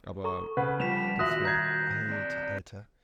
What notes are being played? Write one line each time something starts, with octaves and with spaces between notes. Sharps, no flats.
A4 A#5 C#6
C#3 B4 F#5
F3 G3 B6 E7 F7
D#3 G3 F#4 E5 D#6 F#6 A#6 F#7
A#5 G6 G#6 C7
C4 D5